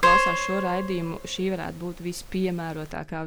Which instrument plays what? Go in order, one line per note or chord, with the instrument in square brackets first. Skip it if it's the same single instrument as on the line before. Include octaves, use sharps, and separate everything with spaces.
[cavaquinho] C5 C#5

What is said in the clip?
klausās šo raidījumu, šī varētu būt vispiemērotākā